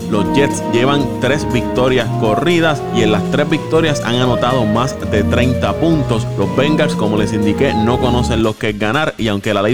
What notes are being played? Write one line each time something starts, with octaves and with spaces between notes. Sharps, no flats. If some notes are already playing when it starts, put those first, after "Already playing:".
Already playing: G#2 F3 A#3
D#4
G#2 F3 A#3 D#4
D2 D3 G#3 D#4
B1 B2 G#3 F4
F#2 F3 G#3 F#4
A#1 G#2 F3 B4
D5
D#2 D#3 G#3 D#5
F2 D#3 A#3 D5
B1 B2 G#3
F#2 D3 F3 A#3 B4
F2 F3 A#3 A#4
G#4
D2 D3 F#3